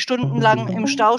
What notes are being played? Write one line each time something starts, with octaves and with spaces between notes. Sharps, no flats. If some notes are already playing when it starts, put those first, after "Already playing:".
C#3
C#3
B2
F#3
C#4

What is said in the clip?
stundenlang im Stau